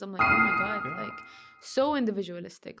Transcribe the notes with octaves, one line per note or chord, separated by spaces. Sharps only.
D#6 F6 C7 D#7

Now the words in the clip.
I'm like, oh my god, yeah. like so individualistic.